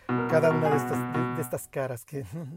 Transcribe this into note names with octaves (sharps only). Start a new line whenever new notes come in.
B2
A#4
B2
A#4
B2
G#4
B2 F#4
B2
B2